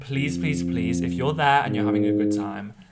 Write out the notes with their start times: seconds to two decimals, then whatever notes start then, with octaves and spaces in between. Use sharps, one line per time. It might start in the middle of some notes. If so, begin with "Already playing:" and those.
0.14 F2
1.67 G#2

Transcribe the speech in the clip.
please, please, please, if you're there and you're having a good time,